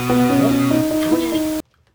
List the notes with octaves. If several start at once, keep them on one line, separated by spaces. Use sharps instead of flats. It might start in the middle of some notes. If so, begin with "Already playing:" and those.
Already playing: B2
B3
C#4
C#4
D#4
D#4
E4
D#4